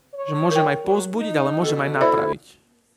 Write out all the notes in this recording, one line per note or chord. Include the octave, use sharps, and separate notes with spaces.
C#5
A#4 G5
F#3
D#4
B2 A4
E4 C5 D5 E5